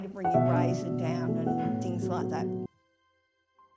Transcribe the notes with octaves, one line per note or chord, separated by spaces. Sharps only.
F#5
B2 E5
D4
B2
B2
B2
A3
B3 F#5
A2
A2
F#3
B3
F#3